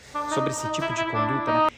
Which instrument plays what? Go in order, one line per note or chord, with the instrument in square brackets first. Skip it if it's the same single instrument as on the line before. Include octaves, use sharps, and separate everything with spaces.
[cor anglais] D4
D#4
D#4
E4
E4
D4
D#4